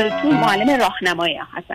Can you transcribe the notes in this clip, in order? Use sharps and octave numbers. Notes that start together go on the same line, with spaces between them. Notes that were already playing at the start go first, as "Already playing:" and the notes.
Already playing: E5
F#2
D#3 F#5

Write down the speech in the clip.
تو معلم راهنمایی هستن.